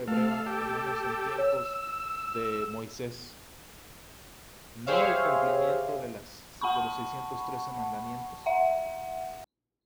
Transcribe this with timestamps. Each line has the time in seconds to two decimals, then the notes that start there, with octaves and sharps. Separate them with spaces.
0.07 A3 A4 F5
0.46 G4 A4
1.38 C#5 E6
4.86 G4 G#4 C5 C#5 E5 F5
6.61 F#5 A5 B5 C#6
8.46 E5 F#5